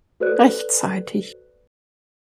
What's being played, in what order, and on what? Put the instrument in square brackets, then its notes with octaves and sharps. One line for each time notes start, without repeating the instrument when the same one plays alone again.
[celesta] F#4 A4 B4 C5 D5 F#6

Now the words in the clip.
Rechtzeitig.